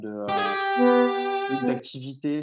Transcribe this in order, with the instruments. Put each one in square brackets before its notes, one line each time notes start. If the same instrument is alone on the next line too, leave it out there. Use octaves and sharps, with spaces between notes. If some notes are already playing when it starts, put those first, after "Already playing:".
[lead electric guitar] G4
G#4
G4
[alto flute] B3
B3